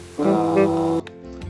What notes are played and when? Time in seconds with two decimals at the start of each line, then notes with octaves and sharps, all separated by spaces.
0.18 D3
0.24 E3 G3
0.55 G3